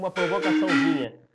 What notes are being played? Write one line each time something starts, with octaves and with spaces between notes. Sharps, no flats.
A#4
D#4
C#4